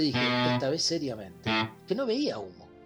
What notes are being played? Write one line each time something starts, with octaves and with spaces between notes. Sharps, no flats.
B2
A2